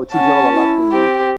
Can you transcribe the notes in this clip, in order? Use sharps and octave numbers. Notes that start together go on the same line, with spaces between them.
C#4 F#5 A5
E4
C4 G4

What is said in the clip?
Eu tive aula lá com